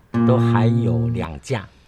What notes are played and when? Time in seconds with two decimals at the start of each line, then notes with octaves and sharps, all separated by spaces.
0.14 A#2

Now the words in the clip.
都还有两架，